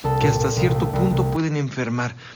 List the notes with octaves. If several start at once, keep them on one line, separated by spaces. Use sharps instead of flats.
C2 A4 A5
A#2
A#2
C2
A3
C2
C2